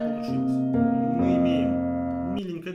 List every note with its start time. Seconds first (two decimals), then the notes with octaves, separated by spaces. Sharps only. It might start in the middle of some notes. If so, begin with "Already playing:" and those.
Already playing: A#3 D#5
0.28 C3
0.74 A#3
1.19 F2